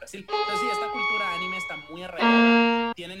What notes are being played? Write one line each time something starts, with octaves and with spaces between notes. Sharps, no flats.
G#4
C#6
A#3